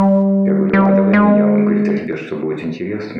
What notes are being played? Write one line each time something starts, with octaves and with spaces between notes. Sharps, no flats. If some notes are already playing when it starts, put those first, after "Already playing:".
Already playing: G3
G3
G#3